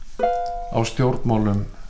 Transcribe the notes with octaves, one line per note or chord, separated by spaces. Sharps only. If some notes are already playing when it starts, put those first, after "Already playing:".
B4 F5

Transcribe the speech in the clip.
á stjórnmálum